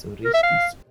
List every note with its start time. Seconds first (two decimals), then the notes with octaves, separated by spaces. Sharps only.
0.25 A#4
0.34 E5
0.43 F5